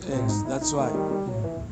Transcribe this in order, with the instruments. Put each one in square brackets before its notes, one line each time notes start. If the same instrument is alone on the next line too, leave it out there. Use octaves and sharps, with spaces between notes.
[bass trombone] C3 [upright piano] C4
[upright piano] D#4
E4
D#4
[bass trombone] D#3 [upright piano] A3
[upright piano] G3
G3
F#3
E3